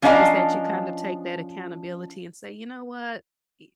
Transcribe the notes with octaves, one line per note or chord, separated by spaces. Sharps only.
F3 C#4 D4 D#5 F5 A#5